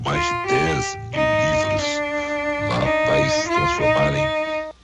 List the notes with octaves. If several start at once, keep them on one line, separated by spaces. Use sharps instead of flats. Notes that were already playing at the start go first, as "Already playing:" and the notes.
F4
G4
D#4
D4
D#4
F4
D#4
D#4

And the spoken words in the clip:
mais de 10 mil livros, na, vai se transformar em